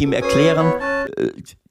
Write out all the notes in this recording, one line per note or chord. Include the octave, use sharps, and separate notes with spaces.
F#4 A4
C#4 B4 G#5 C#6 D#6 C7
B3 E4 C#5
C#4 A5 F#6 A6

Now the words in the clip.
ihm erklären, äh,